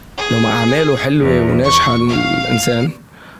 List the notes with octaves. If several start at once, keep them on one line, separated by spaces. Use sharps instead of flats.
G#4
E2
C#6
F5